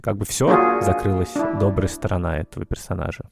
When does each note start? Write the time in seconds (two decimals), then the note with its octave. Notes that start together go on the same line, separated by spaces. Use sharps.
0.47 A#3 D4 F4 F#4 G#4
1.36 D4 E4